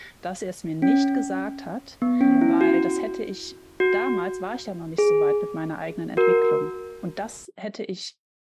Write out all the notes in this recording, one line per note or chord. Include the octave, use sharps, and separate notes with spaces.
C#4
B3
C#4
E4
F#4
F#4
G#4
F#4 A#4